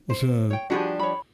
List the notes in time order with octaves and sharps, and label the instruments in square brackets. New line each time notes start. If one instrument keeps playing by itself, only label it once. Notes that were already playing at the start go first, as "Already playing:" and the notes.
[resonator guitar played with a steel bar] C5
[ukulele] C#5 G5
[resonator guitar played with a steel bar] F3 G3 D4 [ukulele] F#4 G#4
[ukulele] C#5 B5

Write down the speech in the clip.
O sea,